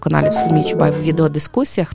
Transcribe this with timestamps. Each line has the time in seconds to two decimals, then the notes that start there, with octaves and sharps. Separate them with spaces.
0.22 A2 D#5
0.36 F#5
0.50 F#3 F#5
0.65 A4
0.79 F#2 B4
1.08 E3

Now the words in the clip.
каналі в Соломі Чубай в відеодискусіях